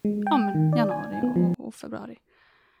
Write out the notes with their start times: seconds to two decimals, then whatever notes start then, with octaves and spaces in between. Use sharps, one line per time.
0.05 G#3
0.27 G5
0.55 D#3
0.73 D5
0.91 G#5
1.23 B3
1.36 F3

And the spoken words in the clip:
ja, men januari och, och, och februari.